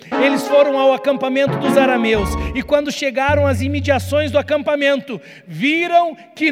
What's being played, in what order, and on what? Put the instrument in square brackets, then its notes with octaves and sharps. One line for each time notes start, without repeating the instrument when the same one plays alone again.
[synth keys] B3 C#4 D#4 A4
G#4 C5
C#3 E3 F#3 A3
A#3 C4 C#4 F4
A1 D2 A#4 C#6
F#2